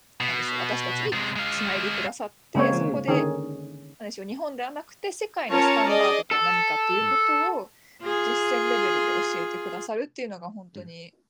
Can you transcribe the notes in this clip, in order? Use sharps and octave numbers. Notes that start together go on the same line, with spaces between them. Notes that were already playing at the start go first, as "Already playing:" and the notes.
B2
C3 G#3
G#3 F5
C#3 G#3 A#3 C4 C#5
D3 D#3 C#4 G#4
C#4 F4 A#4 C#5 A5 A#5
G#4 D5 D#5
A4
F4 G#4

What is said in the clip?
何でしょう私たちにつないでくださって、うんそこで何でしょう日本ではなくて世界のスタンダードとは何かっていうことを実践レベルで教えてくださるっていうのが本当に、